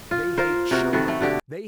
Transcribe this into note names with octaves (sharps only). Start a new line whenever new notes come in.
F4
F4 A#4 C5
C3 F#4 A#4
D#3 B3 F#4 A4
A3
B2 D3 G4